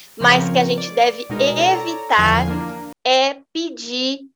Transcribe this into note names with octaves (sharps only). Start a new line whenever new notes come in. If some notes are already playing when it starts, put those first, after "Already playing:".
C#3 F3 C4 A#4 C#5
D5
B2 G#3 D#4 A#4
A4 C#5 D5 A#5
E2 D3 F3 G#5 F6 C7
A#3 D4